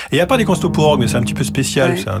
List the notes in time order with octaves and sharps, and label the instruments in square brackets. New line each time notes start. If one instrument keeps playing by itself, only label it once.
[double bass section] F#1 C#2 F#2 D#3 G#3